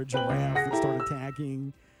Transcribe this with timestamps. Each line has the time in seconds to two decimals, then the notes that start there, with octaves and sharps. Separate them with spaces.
0.12 C4 B4 G5 F#7
0.30 C#2
0.55 G#4 F#5 A#6
0.71 E4 G4 A4 A#5
1.00 E6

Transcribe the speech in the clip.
a giraffe would start attacking.